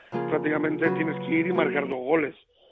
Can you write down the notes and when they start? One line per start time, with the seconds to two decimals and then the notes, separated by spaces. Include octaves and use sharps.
0.12 C#3 F3 A#3 F4 G#4
0.84 C#3 F#3 C#4 F#4 B4
1.52 F#3 A#3 D#4 F#4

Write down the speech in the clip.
prácticamente tienes que ir y marcar dos goles,